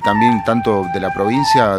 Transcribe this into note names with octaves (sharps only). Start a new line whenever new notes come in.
A#5
A5
G5
A#5
A5